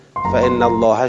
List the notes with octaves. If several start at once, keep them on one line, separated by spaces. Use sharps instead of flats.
C6
F#1 A#5
C6
A#5